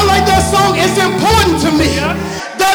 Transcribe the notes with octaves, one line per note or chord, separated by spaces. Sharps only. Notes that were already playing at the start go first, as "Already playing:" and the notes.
Already playing: E2
A3 F#5
E2 E5
B2
A3
F#3
E2
D3
E2 C#5
G3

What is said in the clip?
like that song. It's important to me that